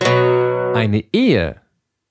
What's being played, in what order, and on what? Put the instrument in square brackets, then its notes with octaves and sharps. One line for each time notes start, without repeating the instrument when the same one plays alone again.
[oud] B2 F#3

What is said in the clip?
Eine Ehe,